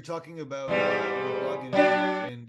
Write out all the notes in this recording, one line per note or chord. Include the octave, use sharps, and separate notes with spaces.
E2 G#2 G3
F#3 D4